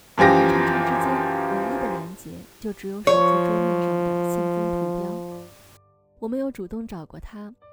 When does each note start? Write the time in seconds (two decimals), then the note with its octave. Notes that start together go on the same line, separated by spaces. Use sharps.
0.18 F#2 E3 F3 G4 A#6
3.07 F3 C#5